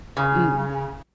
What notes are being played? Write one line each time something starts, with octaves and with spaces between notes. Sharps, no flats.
C#3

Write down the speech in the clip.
嗯，